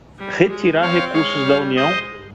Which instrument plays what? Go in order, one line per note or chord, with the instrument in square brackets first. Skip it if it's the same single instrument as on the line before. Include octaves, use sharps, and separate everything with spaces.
[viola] G3
G#3
[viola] C4 [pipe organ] C#5 F5
[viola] G#3 [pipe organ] C#5 F5
[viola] G3
[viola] G#3 [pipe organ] C5 D#5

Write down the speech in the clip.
retirar recursos da União